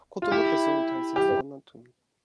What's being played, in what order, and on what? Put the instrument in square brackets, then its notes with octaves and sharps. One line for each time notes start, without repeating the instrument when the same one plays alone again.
[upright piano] F4
[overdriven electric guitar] E4 [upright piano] G4
[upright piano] G4